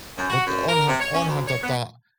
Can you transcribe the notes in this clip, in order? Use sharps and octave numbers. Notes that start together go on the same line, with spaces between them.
F#2
F#4
F#2
A#4
C3
C#5
C#4
D2
C#5
B3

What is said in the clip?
Mutta onhan, onhan tota